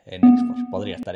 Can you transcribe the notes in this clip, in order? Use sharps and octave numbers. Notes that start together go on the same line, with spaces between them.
B3